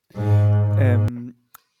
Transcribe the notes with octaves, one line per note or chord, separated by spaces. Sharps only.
G#2
G#2